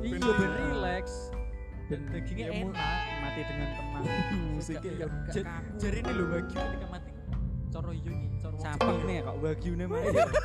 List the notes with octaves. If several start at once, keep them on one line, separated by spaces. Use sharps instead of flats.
B3
G#4 A4
E4
A5
B4 G#5
F#1 G2 B3
F3 F4 F#4 G#4 A#4
A2 G#3 C#4 C#5 G5 G#5
F1 B1
A#3 C5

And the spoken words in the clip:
Iya ben relax. Dan Ben- dagingnya iya, mu- enak. Mati dengan tenang. Musiknya Iya, gak ja- kaku. Jadi ini lho Wagyu ketika mati coro iyo iki coro wong Sapi nih kok wagyu nih mah.